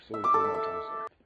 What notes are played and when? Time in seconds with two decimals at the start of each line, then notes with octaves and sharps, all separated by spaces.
0.14 E5
0.24 D6
0.34 A4
0.44 E5
0.54 E5